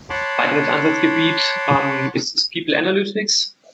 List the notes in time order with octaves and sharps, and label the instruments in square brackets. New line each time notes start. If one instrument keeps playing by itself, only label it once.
[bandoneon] C#5 F#5 A5 B5 C6 D6